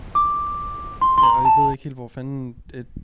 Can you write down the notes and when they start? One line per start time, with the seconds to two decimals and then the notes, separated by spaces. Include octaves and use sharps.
0.15 D6
1.01 C6
1.18 C6
1.23 A#5
1.45 A5